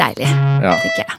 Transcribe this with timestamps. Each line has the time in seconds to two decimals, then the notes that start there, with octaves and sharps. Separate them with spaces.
0.25 C#3
0.72 E5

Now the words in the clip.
deilig, Ja, tenker jeg.